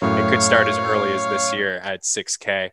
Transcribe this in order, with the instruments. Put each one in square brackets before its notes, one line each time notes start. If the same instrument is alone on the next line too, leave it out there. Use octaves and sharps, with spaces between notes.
[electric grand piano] F#2 A2 [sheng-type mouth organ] C#5 F5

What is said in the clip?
It could start as early as this year at 6K.